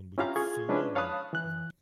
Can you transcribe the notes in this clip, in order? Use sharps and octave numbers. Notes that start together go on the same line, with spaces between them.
C#4 E4 F4 G4 F5 A#5
F4 G#4 C#6 G#6
F3 G#3 C#4 D4 E4 B4
C#5 F5 A5 B5 D#6 F#6
E3 F#6